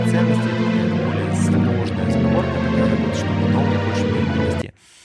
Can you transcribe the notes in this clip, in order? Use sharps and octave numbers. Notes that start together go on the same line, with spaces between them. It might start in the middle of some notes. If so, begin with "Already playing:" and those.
Already playing: A#2 F3 A3 B4
C5
G2 D#3 F#3 A#3
E2 C3 F3 A3 C#5
C5
G2 D#3 G3 A#3 A#4
B4
F2 C#3 E3 A3 B4